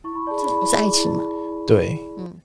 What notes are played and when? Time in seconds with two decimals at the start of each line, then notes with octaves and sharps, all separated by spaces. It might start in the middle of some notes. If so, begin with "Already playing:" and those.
0.04 E4 C#6
0.15 B5
0.27 G#4 D5 A5
0.38 B5
0.51 E4 B5
0.74 G#4 D5
0.97 E4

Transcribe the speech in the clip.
这不是爱情吗？对，嗯。